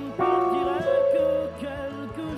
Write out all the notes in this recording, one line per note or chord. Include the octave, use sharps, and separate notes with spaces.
F4 F#4 F5 F#5 C#6 D6
C5 C#5